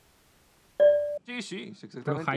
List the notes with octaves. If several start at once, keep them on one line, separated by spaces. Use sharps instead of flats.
D5